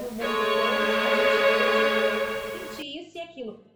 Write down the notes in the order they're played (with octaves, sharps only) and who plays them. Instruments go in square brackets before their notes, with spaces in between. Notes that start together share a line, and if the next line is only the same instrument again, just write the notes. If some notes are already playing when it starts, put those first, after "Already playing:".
[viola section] G#3 A3 C#5